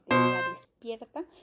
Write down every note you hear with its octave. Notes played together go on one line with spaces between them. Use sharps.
B2 C5